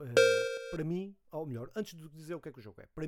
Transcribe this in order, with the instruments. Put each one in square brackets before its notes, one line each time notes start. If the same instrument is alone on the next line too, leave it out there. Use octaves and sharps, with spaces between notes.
[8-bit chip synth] A#4 C5